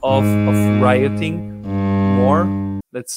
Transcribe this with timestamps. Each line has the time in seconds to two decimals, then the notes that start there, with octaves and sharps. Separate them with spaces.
0.09 G#2
1.66 G2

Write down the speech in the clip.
of of rioting more let's